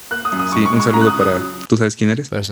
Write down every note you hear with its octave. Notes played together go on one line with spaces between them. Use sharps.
A#3 F#6
D#6
F#2
D#6
G#3 C#6
C#6
G#3
C#6
C#3 A#5
F#6
D#6
C#3
D#6
F#3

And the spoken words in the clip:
Sí, un saludo para, ¿tú sabes quién eres?